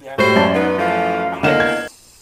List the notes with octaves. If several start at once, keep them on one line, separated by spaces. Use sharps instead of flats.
A2 G3 F#4 C5
F#2 C#5 D5 A5
B3 D#4
E3 F3 A3 F5
E2 D3 A#3 D#5 E7
G#6